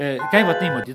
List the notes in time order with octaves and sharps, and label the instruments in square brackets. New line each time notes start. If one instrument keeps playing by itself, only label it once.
[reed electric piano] G5 A5 C6 [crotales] F#6
[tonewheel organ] A4 B4 [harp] E5 F5 G#5 [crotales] G6 A6 F#7
[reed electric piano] F#4 G#4 [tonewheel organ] B4
[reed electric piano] A2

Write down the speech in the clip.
käivad niimoodi.